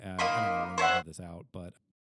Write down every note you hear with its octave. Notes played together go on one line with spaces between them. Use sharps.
A#3 D#4 B5 C6
C5 C#5 E5 F#5